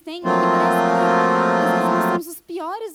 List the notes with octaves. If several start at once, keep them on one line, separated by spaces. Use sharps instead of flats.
F3 F#3 A3 A#3 C4 F4